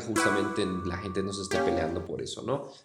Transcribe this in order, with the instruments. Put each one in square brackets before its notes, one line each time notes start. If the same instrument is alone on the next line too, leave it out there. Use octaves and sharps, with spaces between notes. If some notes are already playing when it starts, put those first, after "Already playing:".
[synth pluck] E4 B4 F#5 [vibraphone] C#6 D6
[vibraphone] A#3 F5 [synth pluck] C#4 G4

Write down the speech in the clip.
justamente la gente no se esté peleando por eso, ¿no?